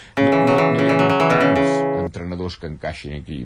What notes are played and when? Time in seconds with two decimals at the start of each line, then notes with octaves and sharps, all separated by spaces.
0.17 C#3
0.32 E3
0.47 F#3
0.58 E3
0.79 C#3
0.89 E3
0.99 F#3
1.09 F#3
1.20 E3
1.30 B2
1.40 C#3
1.55 C#3